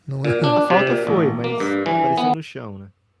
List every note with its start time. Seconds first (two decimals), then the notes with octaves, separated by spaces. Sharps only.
0.25 A#2
0.44 D4
0.70 C3
0.87 A#2
1.07 A1
1.44 A#3
1.60 G2
1.86 E3
2.18 B3